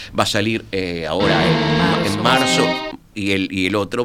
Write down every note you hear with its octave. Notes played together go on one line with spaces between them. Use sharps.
D#2 E3 F3 A3 A#3
C4 D#4 G4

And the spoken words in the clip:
va a salir eh, ahora en, En ma- marzo, en y el, y el otro